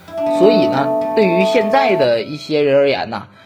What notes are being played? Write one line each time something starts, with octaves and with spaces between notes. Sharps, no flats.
E4
D4
B3
A3
F#3
B3
A3
A3
A3
B3
A3
A3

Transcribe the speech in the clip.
所以呢，对于现在的一些人而言呢，